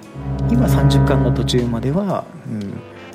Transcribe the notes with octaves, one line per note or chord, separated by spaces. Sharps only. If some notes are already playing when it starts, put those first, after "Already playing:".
C2 C#3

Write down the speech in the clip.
今30巻の途中までは、うん